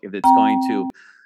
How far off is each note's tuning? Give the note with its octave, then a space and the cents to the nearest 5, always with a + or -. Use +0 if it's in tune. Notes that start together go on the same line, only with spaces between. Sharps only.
C4 +0 G5 -15 A#5 +25